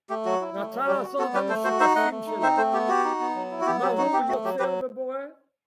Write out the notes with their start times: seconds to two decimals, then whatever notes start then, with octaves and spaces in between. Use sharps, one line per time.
0.09 A3 G4
0.25 F#3 F#4
0.40 E4
0.56 A3
0.71 F#3
0.87 G3 G4
1.03 F#4
1.18 B3 F#4 A4
1.33 G3 G4 B4
1.48 A3 A4 C5
1.64 F#4 A4 C5
1.80 D#4 C5 E5
1.95 A3 D#5 F#5
2.11 A3
2.27 D#4
2.42 C4 C5 E5
2.57 A3 A4 C5
2.73 B3 G4
2.88 F#4 G4
3.04 D#4
3.20 B3
3.35 F#3
3.51 E4
3.61 F#4
3.66 B3 G4
3.81 F#3 G4
3.98 D#4 F#4
4.13 C4 G4
4.28 A3 F#4
4.44 F#3 G4
4.59 F#3 G4 B4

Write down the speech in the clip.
רצה לעשות אותנו שותפים שלו. מה הוא יוצר ובורא?